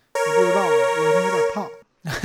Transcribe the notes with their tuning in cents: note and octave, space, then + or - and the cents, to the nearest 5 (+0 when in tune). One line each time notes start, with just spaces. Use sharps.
A#4 +0 C#5 +0